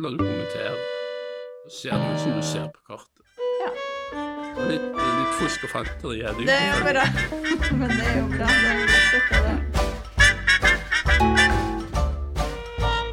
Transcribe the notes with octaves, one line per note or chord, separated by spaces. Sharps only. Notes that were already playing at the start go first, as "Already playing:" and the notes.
G2 D4 B4 D5
D#2 C3 G#3 D5
B4
C#5
D4
B3 C5
E4 D6
C6
G3
F#4
C2
D#4
D2
B2
C3
G#3
E6
G#4
A2 F#4 G#5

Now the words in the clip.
når du kommenterer. Så ser det ut som du ser på kartet. Litt, litt fusk og fanteri er det jo. Det er jo bra. Men det er jo bra. Det er jo støtte det.